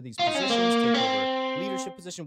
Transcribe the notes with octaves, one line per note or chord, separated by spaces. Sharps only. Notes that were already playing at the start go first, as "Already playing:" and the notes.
F4
D#4
C#4
C4
A#3
C4